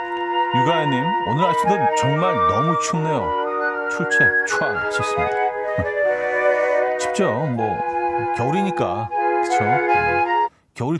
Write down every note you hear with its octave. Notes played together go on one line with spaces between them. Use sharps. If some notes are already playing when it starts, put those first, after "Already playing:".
Already playing: F4 B4 A#5
D#4 A#4 B5
G#5
A#5
D6
D4 F#4 A#4 A#5
B5
D#6
F#6
F6
G#6
D#4 G#4 B4 F#6
F6
F6
D#6
F5
F#5
D#5
D5
D#4 F#4 B4
D#5
F5
D#5
F5
F4 B4 G#5
F4 G#4 B4 G#5
F#5
G#5
A#5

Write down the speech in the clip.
유가연님, 오늘 아침도 정말 너무 춥네요. 출첵, 촤 하셨습니다. 춥죠? 뭐, 겨울이니까. 그쵸? 예. 겨울이